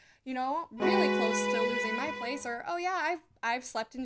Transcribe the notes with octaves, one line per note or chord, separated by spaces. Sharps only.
G#3 F#4 B4